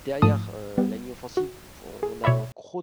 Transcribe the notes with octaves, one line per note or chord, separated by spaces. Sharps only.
G#2 F3 A3 A5 D#6
G3 B3
F#4
G#4
B2 C#5 D5 E5 B5